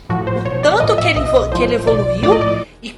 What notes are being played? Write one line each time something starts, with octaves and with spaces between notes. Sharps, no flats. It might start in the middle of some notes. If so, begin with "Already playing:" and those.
A2 F3 F#4
C5
B1 C#5
D5
A2 F3 D#5
E5
B1 D#5
A2 F3 C5
B1 D5
A2 F3 D5
D#5
D5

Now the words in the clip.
o tanto que ele, que ele evoluiu e